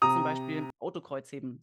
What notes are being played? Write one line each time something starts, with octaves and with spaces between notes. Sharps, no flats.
C3 A#5 D#6